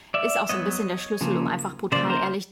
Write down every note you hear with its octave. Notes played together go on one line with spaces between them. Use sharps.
D5 E5
F#3 B3 C#5 D#5
C#3 F3 A#3
C#3 F3 A#3 C5 D5
A#4 C5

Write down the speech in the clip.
ist auch so ein bisschen der Schlüssel, um einfach brutal ehrlich